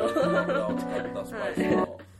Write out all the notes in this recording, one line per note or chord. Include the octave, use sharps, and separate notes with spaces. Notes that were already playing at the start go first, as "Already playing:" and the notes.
D5
F3 D5
B3 C#4 B4
F#3 A3 C#4 D4 F#4
G3 A#3 D#4 F#4 C#5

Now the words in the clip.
カレーの油を使ったスパイスの、